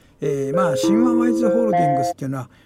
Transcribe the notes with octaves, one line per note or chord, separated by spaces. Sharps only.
G#4
C5
E4
E4
C5
F5